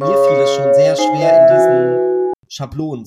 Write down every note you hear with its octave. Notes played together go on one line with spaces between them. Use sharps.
C#3 C#6
C#5
D#4 C5 G#5
E3 E5
F#4 G#5